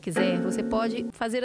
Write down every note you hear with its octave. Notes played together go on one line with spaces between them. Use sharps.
A#3 C4 C#4 D#4 F#4 A4